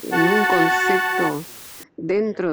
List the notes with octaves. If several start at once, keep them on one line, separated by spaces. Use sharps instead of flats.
F#4 F#5 A5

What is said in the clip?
en un concepto dentro